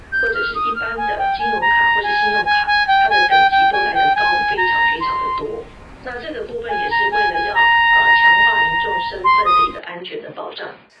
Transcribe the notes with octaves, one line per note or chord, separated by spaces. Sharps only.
G6
F6
D#6
F6
G#5
G5
G#5
A#5
G#5
G#5
G#5
G5
G#5
G5
G5
G#5
G5
G#5
A#5
C6
G#5
A#5
G#5
G#5
A#5
C6
D#6